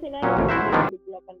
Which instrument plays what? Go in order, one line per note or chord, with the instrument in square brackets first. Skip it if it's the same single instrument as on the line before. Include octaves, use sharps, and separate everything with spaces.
[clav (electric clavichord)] A#2 F#3 C#4
A1 F2 B2
E4 F#4 C5 E5
D#3 F3 G3 B3 D4